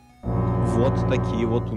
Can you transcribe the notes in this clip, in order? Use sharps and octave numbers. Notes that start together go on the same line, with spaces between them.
A#1 F#2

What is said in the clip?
Вот такие вот у